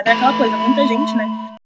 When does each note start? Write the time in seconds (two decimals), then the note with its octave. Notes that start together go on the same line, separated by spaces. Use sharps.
0.07 A3 A#5 B5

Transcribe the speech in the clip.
É aquela coisa, muita gente, né?